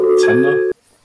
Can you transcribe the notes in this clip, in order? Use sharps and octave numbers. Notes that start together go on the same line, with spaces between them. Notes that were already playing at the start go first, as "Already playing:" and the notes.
Already playing: F#4 A4 C5
G#6